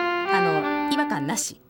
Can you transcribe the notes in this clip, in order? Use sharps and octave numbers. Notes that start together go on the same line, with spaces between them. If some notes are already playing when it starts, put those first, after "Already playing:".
Already playing: F4
G4
D4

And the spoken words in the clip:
あの、違和感なし。